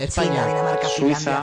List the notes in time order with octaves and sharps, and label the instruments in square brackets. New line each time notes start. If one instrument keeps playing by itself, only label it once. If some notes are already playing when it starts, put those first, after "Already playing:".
[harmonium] A4 B4 C#5 F#5 G#5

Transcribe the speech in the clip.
España, China, Dinamarca, Suiza, Finlandia,